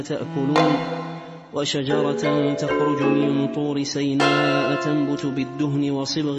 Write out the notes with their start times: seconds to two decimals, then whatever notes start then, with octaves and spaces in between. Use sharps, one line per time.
0.20 E3
0.56 C4 B4 F5
1.90 A#3 G4 G#4 B4 G#5
2.23 A4 B4 D5 E5 C6
2.67 D4 F#4 A4 C5
3.01 A#3 D#4 F4 G#4 C5
3.22 E5
4.20 F4 C5 E5 F5